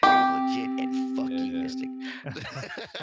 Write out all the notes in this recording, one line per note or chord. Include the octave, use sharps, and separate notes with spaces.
C4 G4